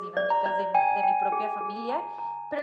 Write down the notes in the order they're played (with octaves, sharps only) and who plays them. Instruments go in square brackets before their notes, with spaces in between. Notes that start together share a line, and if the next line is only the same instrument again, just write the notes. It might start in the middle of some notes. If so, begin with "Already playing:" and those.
Already playing: [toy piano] G#4
D5
[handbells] A#5
[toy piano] D5
[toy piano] G5 [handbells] G#5
[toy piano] G5
G#4
G#4
A#5
A#5